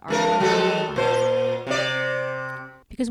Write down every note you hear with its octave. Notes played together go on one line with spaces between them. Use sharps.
G2 G#3 A#4
F#3 G#3 A4
A#2 C5
C3 D5